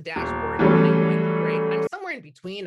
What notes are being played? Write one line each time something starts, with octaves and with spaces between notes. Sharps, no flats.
D#1
E3 F#3 G3 A3 C#4